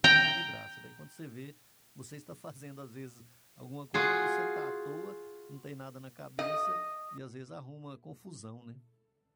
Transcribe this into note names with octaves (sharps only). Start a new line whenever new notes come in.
G5 A#5
F4 F#4 G#4
D#5